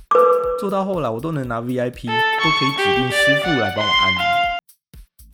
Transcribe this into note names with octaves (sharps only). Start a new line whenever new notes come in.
B4 D6
A4
C#6
G4
D5
F#5
C6
F5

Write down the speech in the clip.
做到后来我都能拿 VIP，都可以指定师傅来帮我按了。